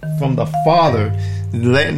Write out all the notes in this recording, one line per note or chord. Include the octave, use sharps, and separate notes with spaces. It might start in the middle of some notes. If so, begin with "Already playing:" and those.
D#3
F5
G2
G#6